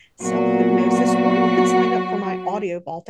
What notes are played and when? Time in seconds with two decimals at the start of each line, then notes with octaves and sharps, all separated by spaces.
0.22 A#2 F#3 A#3 B3 F#4